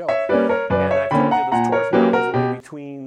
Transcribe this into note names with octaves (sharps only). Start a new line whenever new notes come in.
C#5 E5
G3 A#3 C#4 B4 D5
A#4 C#5
F#2 B4 D5
C#5 E5
D3 A#3 C#4 G5 B5
F#5 A#5
A#2 F#5 A#5
A#4 C#5
F#3 A#3 C#4 G4 B4
F#4 A#4
B2 G4